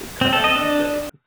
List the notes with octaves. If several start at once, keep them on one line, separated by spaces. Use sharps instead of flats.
C4
A4
D#5
D4